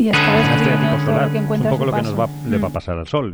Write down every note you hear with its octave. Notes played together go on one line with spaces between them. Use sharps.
D3 G#3 C#4 G#4 A4 B4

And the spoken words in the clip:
Y está es una estrella tipo todo solar. lo que es un poco lo que nos va, le va a Mm. pasar al Sol.